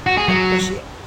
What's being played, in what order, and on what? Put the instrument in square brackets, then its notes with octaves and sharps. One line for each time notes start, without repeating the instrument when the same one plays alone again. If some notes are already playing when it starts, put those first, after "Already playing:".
[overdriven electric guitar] F#4
G#4
F#3